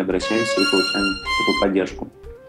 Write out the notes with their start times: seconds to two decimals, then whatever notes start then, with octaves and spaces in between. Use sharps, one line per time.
0.22 C#5
0.59 F6
1.26 C6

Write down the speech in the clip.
обращаемся и получаем такую поддержку.